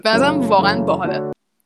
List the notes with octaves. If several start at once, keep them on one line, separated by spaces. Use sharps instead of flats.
F#2 C#3 E3 A3 C#4
F#2 C#3 E3 A3 C#4
D3 A3 D4 F#4 C#5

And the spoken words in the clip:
به نظرم واقعا باحاله.